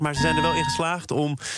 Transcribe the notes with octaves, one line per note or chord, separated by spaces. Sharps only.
F1 B3 A#5 G#6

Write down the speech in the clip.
Maar ze zijn er wel in geslaagd om